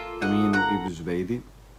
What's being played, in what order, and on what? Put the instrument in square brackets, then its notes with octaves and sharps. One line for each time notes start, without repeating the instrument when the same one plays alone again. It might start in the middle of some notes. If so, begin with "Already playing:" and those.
Already playing: [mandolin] A#3 F4 A4
D#5 F#5
F#5 A#5